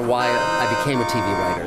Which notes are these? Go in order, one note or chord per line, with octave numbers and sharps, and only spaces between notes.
D#4 C5 D#6 E6 F#6 G6
D#4 F4 C#6 D6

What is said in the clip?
why I became a TV writer.